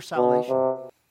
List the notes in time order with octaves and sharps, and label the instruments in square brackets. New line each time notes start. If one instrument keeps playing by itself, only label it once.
[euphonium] B2
C3